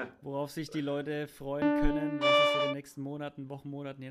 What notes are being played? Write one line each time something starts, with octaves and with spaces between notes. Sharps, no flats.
D4
D5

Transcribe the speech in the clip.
worauf sich die Leute freuen können, was es in den nächsten Monaten, Wochen, Monaten, je